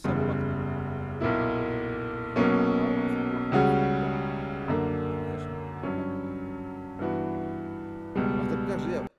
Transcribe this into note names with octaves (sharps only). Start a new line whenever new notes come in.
F#1 E2 C#3 G3
B1 A#2 A#3 E4
B1 B2 F#3 A#3 C#4
C#2 C#3 G3 C#4 F#4
F#2 D3 A#3
G2 F#3 C#4
G2 E3 B3 F#4
C#2 B2 G3